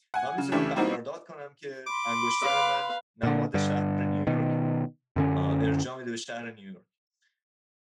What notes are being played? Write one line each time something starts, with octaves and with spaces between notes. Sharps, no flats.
F#5 G#5
C#3
C#3 E3 A3 D4 E4 G4
G3 A#3 C4 D#4 E4 F#4
B5 C6 D6
B4 F5
A#2 D3
G2 D3
B2 D#3
F#2 D3 C#4